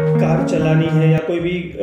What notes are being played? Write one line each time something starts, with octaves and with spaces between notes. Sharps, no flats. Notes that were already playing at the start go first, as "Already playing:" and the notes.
Already playing: D#3 A#4 C#5
A#3
C#4
D#3
D#3